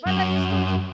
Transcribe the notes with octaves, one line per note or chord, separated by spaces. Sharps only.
F#2